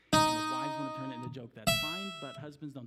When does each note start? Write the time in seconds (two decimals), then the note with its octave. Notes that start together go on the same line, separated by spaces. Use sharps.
0.13 D#4
1.67 E5